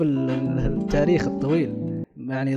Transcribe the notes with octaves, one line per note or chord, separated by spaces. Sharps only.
E4
C#4
E3
A3
G3
G4
G3
C#4
D4
B3
A2
E3